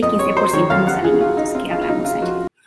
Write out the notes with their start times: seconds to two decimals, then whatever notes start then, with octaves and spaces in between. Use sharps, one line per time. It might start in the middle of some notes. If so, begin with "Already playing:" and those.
0.03 F2 D#5
0.19 C3 C#5
0.36 F#3 C5
0.53 D#3 C#5
0.70 F2 F5
0.87 C3 F#5
1.04 C#3 G#4
1.21 F#3 F4
1.37 C#3 D#4
1.55 C4 F4
1.71 C#3 F4
1.81 F4
1.88 F#3 D#4
2.05 C#3 F4
2.22 F3 F#4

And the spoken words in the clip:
el 15% en los alimentos que hablamos ayer.